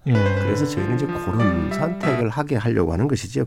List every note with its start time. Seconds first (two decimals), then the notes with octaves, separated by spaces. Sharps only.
0.14 C#4 B4
0.26 C5
0.37 B4
0.46 D3
0.77 F3
1.09 F3
1.40 G3 D5
1.71 G3 E5
2.03 B2 E5